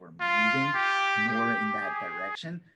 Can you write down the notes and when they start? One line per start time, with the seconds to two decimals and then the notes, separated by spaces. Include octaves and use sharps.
0.21 F4
0.74 G4
1.28 G4
1.83 G#4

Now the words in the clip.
we're moving more in that direction.